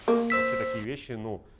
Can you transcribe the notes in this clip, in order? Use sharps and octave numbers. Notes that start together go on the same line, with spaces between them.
A#3
C5 E6 B6